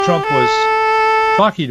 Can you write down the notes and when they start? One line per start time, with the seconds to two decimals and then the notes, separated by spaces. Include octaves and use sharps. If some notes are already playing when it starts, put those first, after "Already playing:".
Already playing: G4
0.26 A4